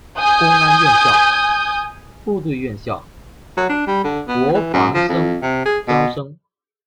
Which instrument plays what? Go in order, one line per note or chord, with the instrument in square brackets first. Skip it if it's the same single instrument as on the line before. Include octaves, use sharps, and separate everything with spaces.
[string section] G#5 D#6 G6
[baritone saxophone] F#3
D4
G3
D3
B3
E3
F#2
F3
F2
C3
G#4
B2